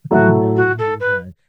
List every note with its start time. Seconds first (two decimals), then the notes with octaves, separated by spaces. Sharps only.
0.11 A2 F#3 A3 E4 F#4 A4
0.56 F#4
0.78 A4
1.00 B4